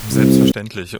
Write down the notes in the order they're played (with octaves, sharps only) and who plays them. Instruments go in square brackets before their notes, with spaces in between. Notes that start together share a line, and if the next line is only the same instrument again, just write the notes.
[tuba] C2